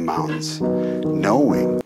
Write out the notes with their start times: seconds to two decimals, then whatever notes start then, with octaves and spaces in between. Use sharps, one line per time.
0.17 D#3
0.60 F#3 B3 D#4
1.04 D#3
1.48 F#3 B3 D#4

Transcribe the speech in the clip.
mountains, knowing